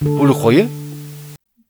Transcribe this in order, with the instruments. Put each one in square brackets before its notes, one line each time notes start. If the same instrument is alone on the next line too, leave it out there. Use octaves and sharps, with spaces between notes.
[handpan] D3 A4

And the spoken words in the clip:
Vous le croyez?